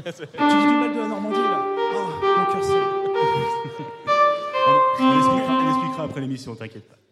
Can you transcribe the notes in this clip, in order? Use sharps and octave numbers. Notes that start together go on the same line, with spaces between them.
D4
G4
A#4
G4
G4
A#4
D5
C5
C4
C4